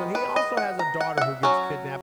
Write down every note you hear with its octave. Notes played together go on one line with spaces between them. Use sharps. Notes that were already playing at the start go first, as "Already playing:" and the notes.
Already playing: D#3 G#3 B3
B4
D#5
F#5
A#5
F#5
F#5
E5
F#3 C#4 F#4